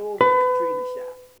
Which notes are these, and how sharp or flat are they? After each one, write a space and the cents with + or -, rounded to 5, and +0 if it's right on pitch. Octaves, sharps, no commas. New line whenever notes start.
B4 +30